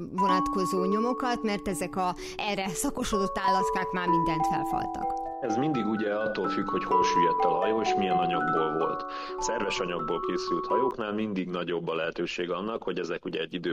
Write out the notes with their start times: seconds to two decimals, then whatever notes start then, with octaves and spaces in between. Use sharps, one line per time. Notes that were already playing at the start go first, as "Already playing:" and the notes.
0.18 B5
0.29 D4 C#6
0.61 C#6
0.77 A4
0.92 C#6
1.24 D4
1.71 D4
2.18 F#4
2.66 A4
3.13 C#5 C#6
3.44 B5
3.60 A4
4.08 E4 B5
4.40 G5
4.56 E4
4.71 F#5
5.02 B4 G5
5.26 E5
5.49 E4 G5
5.74 E6
5.97 D4 F#6
6.21 F#6
6.44 D4 E6
6.68 C#6
6.91 A4 B5
7.16 B5
7.39 A4 G5
7.62 E5
7.86 F#4 F#5
8.11 F#5
8.33 D4 E6
8.41 F#6
8.48 E6
8.57 D6
8.81 C#5 C#6
9.13 C#6
9.29 F#4
9.38 A5
9.44 B5
9.68 D6
9.76 F#4 C#6
9.99 E6
10.16 C#6
10.23 F#4 D6
10.47 C#6
10.70 F#4 B5